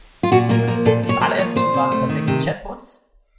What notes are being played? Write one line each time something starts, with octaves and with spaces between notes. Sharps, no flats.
F4
A#2 F#4
A#3 A#4
F3 A#4
A#2 A4
A#2
C#5
A#3 C5
F3 C#5
A#2 C5
C3
A3
D#3
C3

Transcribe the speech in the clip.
Im, Im allerersten Schritt war es tatsächlich Chatbots